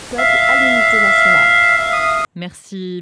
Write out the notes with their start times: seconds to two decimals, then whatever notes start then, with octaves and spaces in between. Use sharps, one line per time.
0.18 E5 F5
1.93 D#6